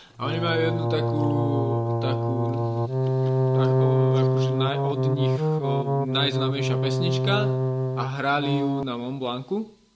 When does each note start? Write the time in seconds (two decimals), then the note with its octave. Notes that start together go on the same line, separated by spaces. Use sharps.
0.14 A#2
2.87 C3
4.69 C#3
4.93 C3
5.15 C3
5.38 D#3
5.61 C#3
5.83 C#3
6.06 C3
6.29 C3
6.52 C3
8.33 C#3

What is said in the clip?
A oni majú jednu takú, takú akože naj, od nich najznamejšia pesnička a hrali ju na Mont Blancu